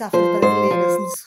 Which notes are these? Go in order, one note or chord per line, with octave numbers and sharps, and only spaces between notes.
F3 C5
G#2 C5
F3